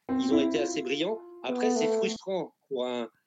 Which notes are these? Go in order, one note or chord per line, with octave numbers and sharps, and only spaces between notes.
C4
E4
F4
B3
A3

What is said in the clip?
ils ont été assez brillants. Après, c'est frustrant pour un,